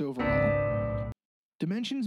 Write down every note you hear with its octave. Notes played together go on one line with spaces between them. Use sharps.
G#1 C#2 B3 C4 D4
B1 A2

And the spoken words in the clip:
overall. Dimensions